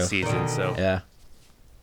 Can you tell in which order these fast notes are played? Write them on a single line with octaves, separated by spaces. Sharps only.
D#3 D3 B2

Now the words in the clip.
the season. So Yeah.